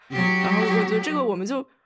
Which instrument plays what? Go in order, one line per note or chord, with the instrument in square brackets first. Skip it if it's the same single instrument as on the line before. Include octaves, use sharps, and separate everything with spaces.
[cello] F#3 G4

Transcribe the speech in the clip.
嗯，然后我觉得这个我们就